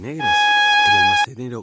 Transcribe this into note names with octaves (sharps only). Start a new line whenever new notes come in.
G#5